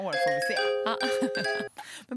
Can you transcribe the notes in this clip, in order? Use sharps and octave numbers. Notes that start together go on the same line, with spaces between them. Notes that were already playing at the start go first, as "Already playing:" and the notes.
C5 F5 G#6
A#6
G#6
G#4 C5 G5 G6
G#4 C5 G5 G6
G6
G#4 E5 G5 G#6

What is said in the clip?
år får vi se. Ja. Men